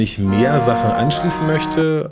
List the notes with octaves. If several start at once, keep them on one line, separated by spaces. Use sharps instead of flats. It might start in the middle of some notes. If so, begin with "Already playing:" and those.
A#2 F#3 A#3 F4
D#3 F#3 D#4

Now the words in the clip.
ich mehr Sachen anschließen möchte,